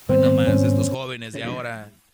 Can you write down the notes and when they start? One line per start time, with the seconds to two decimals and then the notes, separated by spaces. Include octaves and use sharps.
0.09 G#2 D#3 G3 B3 C4
0.47 G#2 D#3 G3 B3 C#4